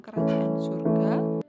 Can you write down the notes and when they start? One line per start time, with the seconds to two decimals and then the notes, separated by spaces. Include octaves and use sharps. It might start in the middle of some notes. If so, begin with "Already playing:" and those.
0.16 E3 A3 C#4
0.85 E3 A3 C#4